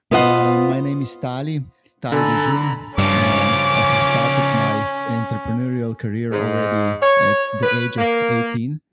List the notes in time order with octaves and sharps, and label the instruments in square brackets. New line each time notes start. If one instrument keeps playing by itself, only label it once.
[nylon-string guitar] B3 F4 C5 D#5 F#5
[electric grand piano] D3 [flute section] A4 G#5 [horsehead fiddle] A#5 B5
[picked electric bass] G2 [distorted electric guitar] C#3 F3 [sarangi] C#4 [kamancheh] D6
[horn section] G#2
C#5
B4
A#3